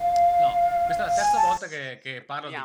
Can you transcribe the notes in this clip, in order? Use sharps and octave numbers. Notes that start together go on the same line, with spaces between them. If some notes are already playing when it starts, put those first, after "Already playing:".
Already playing: F5
F5
G#5
A5